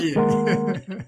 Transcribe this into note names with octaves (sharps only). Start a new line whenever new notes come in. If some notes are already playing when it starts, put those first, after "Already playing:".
D#3 G#3 A#3 A#4 F#5 C6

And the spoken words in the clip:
いいえ。